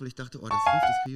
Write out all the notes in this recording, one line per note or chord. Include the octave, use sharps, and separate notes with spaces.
A5 C#6
F5 G#5
F#5